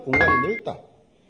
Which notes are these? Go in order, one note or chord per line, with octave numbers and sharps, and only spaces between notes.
C7
G#6
C#6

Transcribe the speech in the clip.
공간이 넓다.